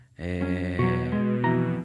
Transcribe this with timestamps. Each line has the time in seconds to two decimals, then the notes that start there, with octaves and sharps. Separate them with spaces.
0.41 F#3 C#4
0.79 B2 F#3 F#4
1.12 G#3
1.43 F2 E3 A#5